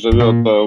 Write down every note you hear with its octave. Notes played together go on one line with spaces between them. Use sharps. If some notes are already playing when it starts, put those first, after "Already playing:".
G2
A#2